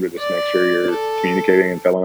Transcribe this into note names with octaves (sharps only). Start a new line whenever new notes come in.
D5
A4